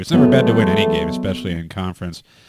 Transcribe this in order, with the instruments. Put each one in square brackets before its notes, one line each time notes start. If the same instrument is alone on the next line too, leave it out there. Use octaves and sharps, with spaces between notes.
[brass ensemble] E3 G#3 A3 [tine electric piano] F#3 [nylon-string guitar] B3